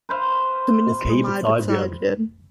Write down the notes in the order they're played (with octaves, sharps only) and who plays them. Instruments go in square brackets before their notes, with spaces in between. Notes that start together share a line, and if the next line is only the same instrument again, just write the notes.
[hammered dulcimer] B4 C5 F5